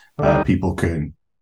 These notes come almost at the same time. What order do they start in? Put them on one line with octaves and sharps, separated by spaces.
D3 G3 D#4